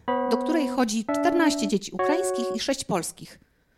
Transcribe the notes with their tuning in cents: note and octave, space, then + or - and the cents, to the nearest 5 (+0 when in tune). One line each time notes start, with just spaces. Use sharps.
B3 +15 C5 +45 B5 -15
D4 -25 E5 +0
F#4 +0 C#5 +0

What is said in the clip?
do której chodzi 14 dzieci ukraińskich i 6 polskich.